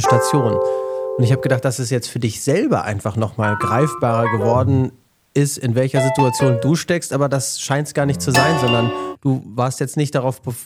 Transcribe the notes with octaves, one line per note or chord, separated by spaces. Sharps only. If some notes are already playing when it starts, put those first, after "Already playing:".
G4 A4 C5
A#5 B5 E6 F#6
F4 C6 D6 E6
C#5
A#5 B5 C#6 G#6 B6
G4 A4 B4 D#5
G2 A#2
E5 A5
A5
A#4 C#5
F2
F#2 D4 F#4 C5 F5 A5 A6 E7
A5 C6 C#6 F7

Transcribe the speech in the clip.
Station. Und ich habe gedacht, das ist jetzt für dich selber einfach nochmal greifbarer geworden, ist, in welcher Situation du steckst, aber das scheint es gar nicht zu sein, sondern du warst jetzt nicht darauf